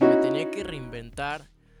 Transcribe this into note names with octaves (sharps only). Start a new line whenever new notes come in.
C#4 D#4 E4 F#4